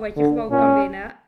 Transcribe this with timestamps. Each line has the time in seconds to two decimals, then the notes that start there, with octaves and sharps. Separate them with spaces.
0.17 D3
0.51 A#2 C#4